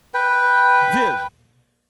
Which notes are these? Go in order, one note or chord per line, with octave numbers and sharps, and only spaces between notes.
B4 G5